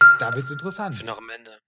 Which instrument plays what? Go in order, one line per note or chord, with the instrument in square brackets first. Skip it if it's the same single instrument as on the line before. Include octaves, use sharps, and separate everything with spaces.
[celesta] F6